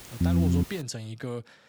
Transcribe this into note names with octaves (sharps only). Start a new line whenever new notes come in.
F2